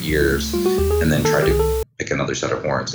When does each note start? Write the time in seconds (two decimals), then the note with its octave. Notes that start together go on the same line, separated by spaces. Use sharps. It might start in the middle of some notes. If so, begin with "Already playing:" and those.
Already playing: F3
0.09 C#2
0.21 E4
0.32 A3
0.54 G3 F4
0.66 F#4
0.78 D#2 G4
0.91 G#4
1.01 A#3
1.24 D#3 A4
1.42 G4
1.47 C2 G#4
1.60 A4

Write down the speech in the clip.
years and then tried to pick another set of horns.